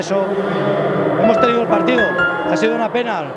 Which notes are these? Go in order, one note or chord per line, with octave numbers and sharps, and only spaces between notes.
D#4
E5
E6
E4
G#6
F6
D#4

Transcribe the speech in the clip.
eso. Hemos tenido el partido, ha sido una pena.